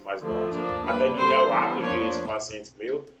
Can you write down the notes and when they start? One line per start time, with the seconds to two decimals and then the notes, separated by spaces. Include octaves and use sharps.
0.22 D3 F3 A3
0.54 F3 A#3 D4
0.86 G3 A#3 D4 B4
1.17 D3 G3 C4 C5
1.49 E3 G3 B3 D4
1.81 F3 A#3 D4 C#5